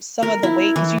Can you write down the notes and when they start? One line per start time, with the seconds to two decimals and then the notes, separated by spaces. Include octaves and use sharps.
0.23 A#4
0.43 E4
0.76 E3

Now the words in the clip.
some of the weight because you